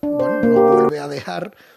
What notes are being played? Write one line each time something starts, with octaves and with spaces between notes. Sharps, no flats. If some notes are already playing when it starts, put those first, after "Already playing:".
D4
C5
A#3
G4
F#4